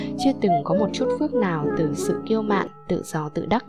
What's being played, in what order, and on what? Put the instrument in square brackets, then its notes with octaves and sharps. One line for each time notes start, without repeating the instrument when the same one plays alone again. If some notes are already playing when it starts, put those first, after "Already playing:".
Already playing: [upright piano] F2 D3 G#3 D4
[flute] F#5
F5
C#5
[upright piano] F#2 F3 A3 D4 [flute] D5
[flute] A4
B4
B4
[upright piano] F#2 D3 F3 G#3 [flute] A4
[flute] G#4
A4
F#4
G#4
[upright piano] F3 B3 D4 [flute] G#4